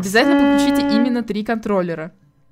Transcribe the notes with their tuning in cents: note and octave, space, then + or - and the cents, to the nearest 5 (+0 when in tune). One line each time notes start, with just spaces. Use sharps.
C#4 +35